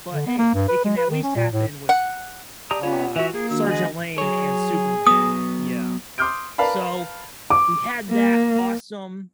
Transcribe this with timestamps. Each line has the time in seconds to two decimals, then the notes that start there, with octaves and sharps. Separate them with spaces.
0.13 D3
0.26 B3
0.38 A#3
0.54 G2
0.68 B4
0.84 G#3
0.97 B4
1.10 D#3
1.23 C#4
1.36 A#2
1.52 A2
1.89 F#5
2.71 G4 D5 A5 A#5 D#6
2.83 B3 C#4 F4 G4 C#5
3.16 E3 F#4 E5
3.34 A#3 G#4
3.50 D#3 D4 F#4 E6
3.66 G#3 B3 G#4 D#5
4.18 F#3 G#4 C#5
5.07 F#3 B3 D#6
6.18 C6 D6 D#6 F6 G6 D7
6.58 A#4 B4 D5 F5 A5 B5
7.50 D6
8.11 A#3